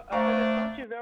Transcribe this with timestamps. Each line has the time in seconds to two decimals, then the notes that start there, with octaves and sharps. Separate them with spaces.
0.12 A3 D4 C5 F5 A#5 C#6